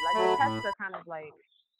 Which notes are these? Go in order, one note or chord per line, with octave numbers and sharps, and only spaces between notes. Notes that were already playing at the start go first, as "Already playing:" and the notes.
Already playing: B5
F#3 A3
A2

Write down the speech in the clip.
Like the tests are kind of like